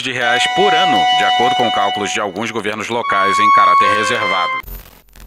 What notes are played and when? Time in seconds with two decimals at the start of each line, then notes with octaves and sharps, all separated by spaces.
0.22 F#5 B5
3.05 C#6
3.83 C5
4.20 C6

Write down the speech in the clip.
de reais por ano, de acordo com cálculos de alguns governos locais em caráter reservado.